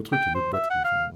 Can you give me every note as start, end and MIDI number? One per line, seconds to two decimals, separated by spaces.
0.13 0.32 79
0.35 0.49 72
0.53 0.69 76
0.70 0.83 78
0.84 1.05 77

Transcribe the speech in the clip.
trucs, il y a d'autres boîtes qui font,